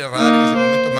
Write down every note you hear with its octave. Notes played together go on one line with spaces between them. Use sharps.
A#3 D#4
C5